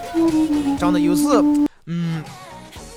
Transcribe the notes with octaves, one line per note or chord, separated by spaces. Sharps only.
E4
D#4
D4
C#4
D4